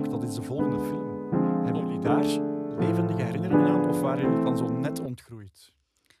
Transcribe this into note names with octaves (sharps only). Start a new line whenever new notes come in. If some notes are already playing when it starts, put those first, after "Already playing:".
Already playing: D3 A3 C4
D3 G#3 B3
D3 F3 G#3 C4 F4
D3 A3 D4 G#4
A2 F3 A3
D3 F3 B3 D4 G#4
E3 A3 C4